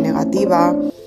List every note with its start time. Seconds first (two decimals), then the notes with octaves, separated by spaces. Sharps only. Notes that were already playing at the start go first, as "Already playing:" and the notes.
Already playing: E3 A3 C4 C#4 D#4 C#5
0.37 C5
0.46 C#5
0.55 D4 D5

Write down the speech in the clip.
negativa,